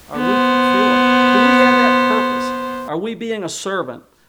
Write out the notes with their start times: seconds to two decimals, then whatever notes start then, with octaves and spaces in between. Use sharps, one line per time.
0.16 B3 C5